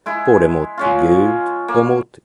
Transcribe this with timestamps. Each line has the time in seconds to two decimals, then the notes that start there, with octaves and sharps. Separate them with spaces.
0.06 G#3 E4
0.78 G#3 C#4 F4
1.68 A#3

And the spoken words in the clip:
både mot Gud och mot